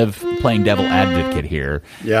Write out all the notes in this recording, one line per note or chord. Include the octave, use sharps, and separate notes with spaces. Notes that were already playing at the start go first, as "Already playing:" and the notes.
F4
C4